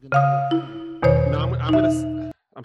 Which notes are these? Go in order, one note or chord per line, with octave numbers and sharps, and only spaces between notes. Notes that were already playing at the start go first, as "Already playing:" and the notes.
C#3 F5 D#6
E4
E2 B2 D#3 C5 C#5
D#4 E5